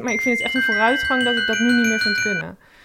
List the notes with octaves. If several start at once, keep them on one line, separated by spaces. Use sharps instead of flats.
C7
C7
F#7
G6
B6
F#7
G6
F#7
F#6
D7
F#6
D7
F#6
D7